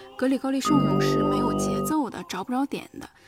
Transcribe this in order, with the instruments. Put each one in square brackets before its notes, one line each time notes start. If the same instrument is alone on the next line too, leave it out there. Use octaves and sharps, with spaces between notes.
[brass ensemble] G1 [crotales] D#6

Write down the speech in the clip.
格里高利圣咏是没有节奏的，找不着点的。